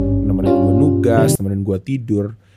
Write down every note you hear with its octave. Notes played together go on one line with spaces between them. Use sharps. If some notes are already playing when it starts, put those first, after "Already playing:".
Already playing: G#1 G2 G3 C#4
G2 G3 C#4 F4
C3 D#3 G3